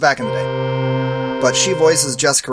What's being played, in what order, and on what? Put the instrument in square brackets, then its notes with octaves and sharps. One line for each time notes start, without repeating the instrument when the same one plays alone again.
[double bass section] C3 [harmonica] A#4 C5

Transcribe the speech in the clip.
back in the day. But she voices Jessica